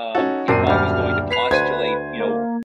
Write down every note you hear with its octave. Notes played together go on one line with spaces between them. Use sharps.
C#4 D#4 F#4 A4
D#1 F#2 C4 D4 A#4 C7 D#7
D2 G3 F6
B4 B6 C7 F7
D2 C5 G#6 D#7
A#3